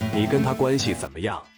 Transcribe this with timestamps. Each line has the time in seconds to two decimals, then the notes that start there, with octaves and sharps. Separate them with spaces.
0.01 A2
0.13 A2
0.26 C3
0.37 A3
0.79 C3
0.83 A#2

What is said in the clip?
你跟他关系怎么样？